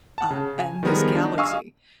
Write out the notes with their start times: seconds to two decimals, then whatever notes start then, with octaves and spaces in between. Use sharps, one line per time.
0.18 F#5 A5
0.30 C#3
0.60 G#5
0.83 D#3 F3 G3 B3 G#4 A#4
1.15 D4 D#4
1.37 D#5 F5 G#5 C#6 D#6 E6